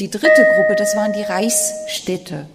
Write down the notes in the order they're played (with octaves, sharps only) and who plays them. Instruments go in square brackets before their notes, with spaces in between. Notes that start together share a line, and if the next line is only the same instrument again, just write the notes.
[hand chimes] D#5 A#6 B6